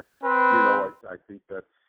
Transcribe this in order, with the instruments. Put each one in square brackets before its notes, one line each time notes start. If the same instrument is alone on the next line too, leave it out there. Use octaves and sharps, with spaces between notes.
[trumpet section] C4 B4